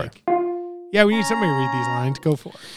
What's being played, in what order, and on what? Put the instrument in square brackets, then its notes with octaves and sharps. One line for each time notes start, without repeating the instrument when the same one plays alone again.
[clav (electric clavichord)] F4
[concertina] C#4 A#5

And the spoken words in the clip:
like, "Yeah, we need somebody to read these lines. Go for it."